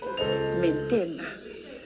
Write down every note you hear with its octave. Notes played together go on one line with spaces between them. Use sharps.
B4 C5
C#2 A4 C5 D#5 F7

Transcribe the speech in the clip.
缅甸啊，